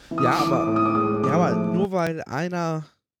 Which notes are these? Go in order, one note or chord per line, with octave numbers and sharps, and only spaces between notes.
E3
D#6
D6
E3 D6
D6
A2
D#6
D6
G#3 D#6
F3 D6
A3